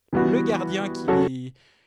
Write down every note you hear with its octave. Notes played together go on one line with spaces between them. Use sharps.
E3 G3 B3 F#4
F#3 C#4 F#4 A4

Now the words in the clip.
le gardien qui les,